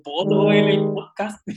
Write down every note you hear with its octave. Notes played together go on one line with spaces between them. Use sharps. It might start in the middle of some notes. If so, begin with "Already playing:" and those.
D#3 G3 G#3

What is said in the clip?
poto en el podcast,